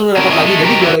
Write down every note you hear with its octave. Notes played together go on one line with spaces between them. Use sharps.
C#4 D4 E4 F#4 G#4 A#4
F2 A3 E4 G#4 D#5
G#3 A3
F#3 D#4 G4 A#4
E4 F#4 A4 D5 F#5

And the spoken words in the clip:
lu dapat lagi jadi jodoh